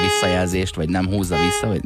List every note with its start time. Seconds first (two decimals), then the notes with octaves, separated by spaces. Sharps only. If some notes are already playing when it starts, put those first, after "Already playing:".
Already playing: G#4
1.33 G#4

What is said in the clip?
visszajelzést, vagy nem húzza vissza, vagy